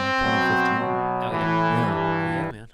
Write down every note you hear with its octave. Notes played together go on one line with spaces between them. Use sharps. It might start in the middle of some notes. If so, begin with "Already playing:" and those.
Already playing: C4
B2 F#3
B2 F#3
A2 E3
G2 E3